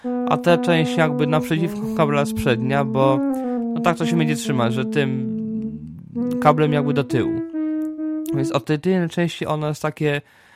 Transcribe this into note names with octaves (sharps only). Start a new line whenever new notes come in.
B3
B3
G3
G#3
A3
D4
C#4
C4
B3
A#3
A#3
A3
A#3
B3
B3
E4
D#4
D#4
E4